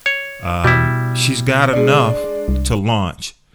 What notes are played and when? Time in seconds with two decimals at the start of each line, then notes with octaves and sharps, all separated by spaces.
0.06 C#5
0.64 B2 G3 E4
1.73 G#3 D4
2.48 C2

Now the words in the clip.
Um, she's got enough to launch